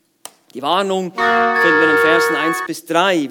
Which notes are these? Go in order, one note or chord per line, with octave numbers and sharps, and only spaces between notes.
A#3 F#4 C#6 D#6 A6
A#4 G#6 A6